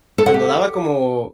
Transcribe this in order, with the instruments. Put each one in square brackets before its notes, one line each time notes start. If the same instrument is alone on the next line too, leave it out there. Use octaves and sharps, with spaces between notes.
[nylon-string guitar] A4
F#5
G4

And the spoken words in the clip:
Cuando daba como.